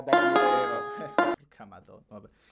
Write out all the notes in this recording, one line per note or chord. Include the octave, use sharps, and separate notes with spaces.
F4
G#4
F4